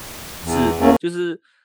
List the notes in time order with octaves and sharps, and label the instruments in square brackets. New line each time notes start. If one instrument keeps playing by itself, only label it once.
[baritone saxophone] E2
[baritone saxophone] E2 [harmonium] A#3 C#4